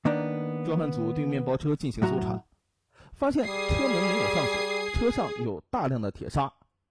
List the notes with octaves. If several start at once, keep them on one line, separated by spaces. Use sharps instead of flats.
D#3 A#3 B3 D4 D#4
A2 F#3 F#4 A#5
G3 G#4 D#6 G#6 C7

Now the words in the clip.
专案组对面包车进行搜查，发现车门没有上锁，车上有大量的铁砂，